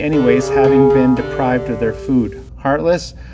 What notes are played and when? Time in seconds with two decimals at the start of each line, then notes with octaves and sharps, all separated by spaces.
0.12 D3 A4
0.24 G#4
0.36 C#3 G4
0.49 G#4
0.64 C#3
0.90 C#3
1.16 D3 G4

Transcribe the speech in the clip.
anyways, having been deprived of their food. Heartless?